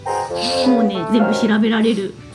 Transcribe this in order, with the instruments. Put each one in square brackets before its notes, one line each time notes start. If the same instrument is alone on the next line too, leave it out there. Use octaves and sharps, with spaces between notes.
[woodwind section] B2 C4 G#4 F#5 G5 A#5
F2
C#3 B3
A3
G2 D#3 F#3 C#4 C5 F6